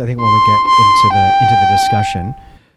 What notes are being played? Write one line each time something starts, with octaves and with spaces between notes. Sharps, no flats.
C6
C6
G5